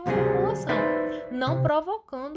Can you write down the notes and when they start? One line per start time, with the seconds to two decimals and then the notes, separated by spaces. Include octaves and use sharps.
0.06 D2 C3 F#3 G3 G#4
0.69 D#4 B4 C5 D5 E5
1.47 C3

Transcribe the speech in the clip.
uma população, não provocando